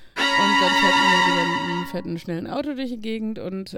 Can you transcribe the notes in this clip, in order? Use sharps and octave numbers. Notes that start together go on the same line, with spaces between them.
C#4 A#5 B5